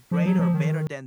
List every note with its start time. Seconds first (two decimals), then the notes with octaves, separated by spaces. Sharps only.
0.11 F3
0.26 F#3
0.39 F3
0.54 D#3